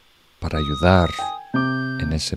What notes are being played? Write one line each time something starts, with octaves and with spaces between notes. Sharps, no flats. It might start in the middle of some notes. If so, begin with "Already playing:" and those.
D#6
G5 G#5
C3 D6 G6